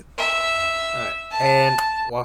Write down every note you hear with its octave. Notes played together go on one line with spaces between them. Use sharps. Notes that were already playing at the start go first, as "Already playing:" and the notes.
E5
A5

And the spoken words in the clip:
in. All right. And while